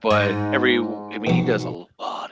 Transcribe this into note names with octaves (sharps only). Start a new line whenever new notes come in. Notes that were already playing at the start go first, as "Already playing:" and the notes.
G#2
B2 F#3